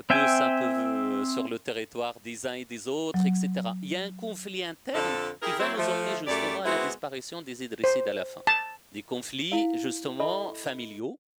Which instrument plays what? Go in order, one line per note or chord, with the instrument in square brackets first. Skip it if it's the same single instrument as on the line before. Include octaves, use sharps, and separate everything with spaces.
[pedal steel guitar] C4 E5 G5 G#5
[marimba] F#3
[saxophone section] F2 D3 F3 A4
E4 G4 G#4 A#4
F#3 C4 E4
F3 A3
F#2 A3 G4 D5
G#3 B3 C4 E4 F#4 B4
[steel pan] C5
A5
[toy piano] E4 F5
A4 D#5 E5 B5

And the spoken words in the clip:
poussent un peu euh, sur le territoire des uns et des autres, etc. Il y a un conflit interne qui va nous emmener justement à la disparition des Idrissides à la fin. Des conflits justement familiaux